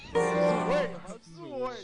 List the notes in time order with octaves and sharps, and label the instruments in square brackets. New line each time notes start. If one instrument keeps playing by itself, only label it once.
[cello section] F3 C5 D5 [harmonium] G3 D4 F#4 [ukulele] A#4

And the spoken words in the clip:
Sword, eu falo Sword.